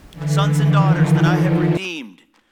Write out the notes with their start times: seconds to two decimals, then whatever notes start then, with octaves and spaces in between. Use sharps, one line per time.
0.13 D3 E3
0.64 D#3 F3